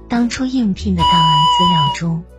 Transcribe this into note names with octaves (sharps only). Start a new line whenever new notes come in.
B5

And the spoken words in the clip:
当初应聘的档案资料中，